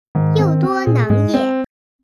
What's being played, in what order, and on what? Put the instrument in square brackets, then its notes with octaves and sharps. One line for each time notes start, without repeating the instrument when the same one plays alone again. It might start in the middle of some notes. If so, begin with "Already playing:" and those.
[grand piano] G#2 [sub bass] D#3
[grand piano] C4
C4
[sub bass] A#2 [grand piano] G#4
[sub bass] G#2 [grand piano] G#3
[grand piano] C4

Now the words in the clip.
又多能也。